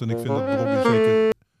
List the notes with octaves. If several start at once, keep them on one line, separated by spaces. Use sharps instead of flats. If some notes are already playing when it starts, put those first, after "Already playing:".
A#2
C#3
C4
C#4
C4
C#4
C4
A#3
A3